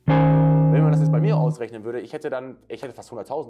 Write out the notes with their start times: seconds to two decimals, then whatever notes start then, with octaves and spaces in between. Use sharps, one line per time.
0.08 D#3 C#4 C5 G#5